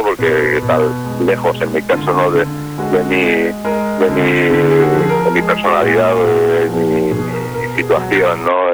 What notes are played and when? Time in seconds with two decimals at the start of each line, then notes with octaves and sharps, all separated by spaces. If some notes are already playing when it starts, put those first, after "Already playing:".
0.19 B2 B3
0.62 B2
1.05 G#3
1.49 G#3
1.92 D3 F4
2.35 D3
2.78 G#3 F#4
3.22 G#3
3.64 G#3 A#4
4.09 D3
4.51 D3
4.71 G#4
4.80 F#4
4.94 F3 G#4
5.09 A#4
5.38 G#3 G#4
5.67 F#4
5.80 A#2
5.96 F4
6.24 A#2 F#4
6.68 F3
7.11 B2 G#4
7.33 A#4
7.54 B2 A#4
7.75 G#4
7.97 F#3 F#4